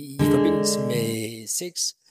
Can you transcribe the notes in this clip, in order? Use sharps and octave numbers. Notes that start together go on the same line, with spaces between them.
D3 G#3